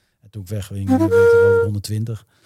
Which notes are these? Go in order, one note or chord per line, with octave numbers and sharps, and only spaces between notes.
C4
E4
A#4